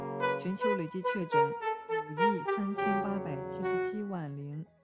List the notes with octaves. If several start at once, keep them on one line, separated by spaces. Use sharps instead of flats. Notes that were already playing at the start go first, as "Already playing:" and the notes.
Already playing: C#3 F#3 A#3
B4
B4
B4
A#4
A4
A4
A#4
G4
E2 C#3 F#3 G4
F#4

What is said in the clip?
全球累计确诊。五亿三千八百七十七万零